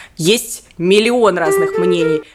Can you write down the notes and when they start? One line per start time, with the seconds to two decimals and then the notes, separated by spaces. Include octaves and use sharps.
1.45 G4
1.73 A4
1.99 A#4